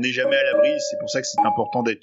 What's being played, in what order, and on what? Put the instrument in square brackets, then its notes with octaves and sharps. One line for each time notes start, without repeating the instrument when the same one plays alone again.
[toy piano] C#5
D5
G#5